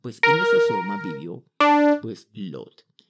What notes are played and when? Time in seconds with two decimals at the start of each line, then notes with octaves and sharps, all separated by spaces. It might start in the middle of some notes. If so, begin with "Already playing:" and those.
0.23 A#4
1.61 D4